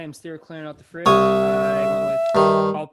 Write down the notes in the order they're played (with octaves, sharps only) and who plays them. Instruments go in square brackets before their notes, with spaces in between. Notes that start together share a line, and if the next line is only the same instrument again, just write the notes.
[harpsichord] C2 C#5 D#6 [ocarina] E5
[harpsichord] G2 D#3